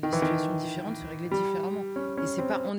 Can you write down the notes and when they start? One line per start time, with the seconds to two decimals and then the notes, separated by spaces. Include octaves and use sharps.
0.03 D#3
0.13 E3
0.22 D#3
1.31 G3
1.96 C#4
2.17 C#4
2.38 C4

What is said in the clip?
des situations différentes se réglaient différemment. Et ce n'est pas en